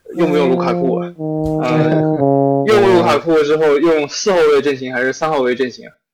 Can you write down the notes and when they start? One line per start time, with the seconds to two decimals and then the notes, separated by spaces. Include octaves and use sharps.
0.17 F3
1.18 D#3
1.69 D#3
2.19 C#3
2.70 A#2